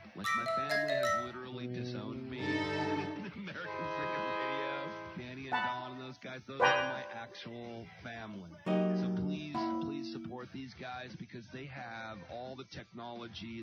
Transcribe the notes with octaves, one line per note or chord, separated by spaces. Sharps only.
D6 E6 A#6 B6 D7
E5 E6
D#5 F5 G#6 A#6
D5 E5
E6 A#6 B6
B2
C3
G2 D3 D#4 A4
E4 G#4 C5 D#5
F#5 A5 B5
B4 C5 D5 G5 G#5 A#5
F#3 A#3 D#4 G4 D#5
A#3 E4 F#5 B5